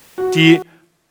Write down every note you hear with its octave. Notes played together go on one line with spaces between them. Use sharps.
F#4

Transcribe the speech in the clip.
die